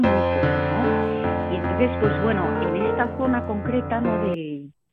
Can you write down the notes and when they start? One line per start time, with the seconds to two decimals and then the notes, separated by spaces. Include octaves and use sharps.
0.03 F2 C5
0.43 D3
0.84 A3
1.24 F2
1.64 F2
2.04 D3
2.44 A3
2.55 A#4
2.64 C5
2.80 A4
2.84 F2 A#4
3.25 F2
3.65 D3
4.04 F3 C5